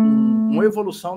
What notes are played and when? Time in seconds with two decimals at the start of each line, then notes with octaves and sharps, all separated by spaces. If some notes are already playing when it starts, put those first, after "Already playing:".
Already playing: A3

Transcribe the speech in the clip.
um, uma evolução